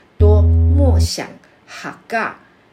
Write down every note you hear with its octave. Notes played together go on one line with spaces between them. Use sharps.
E2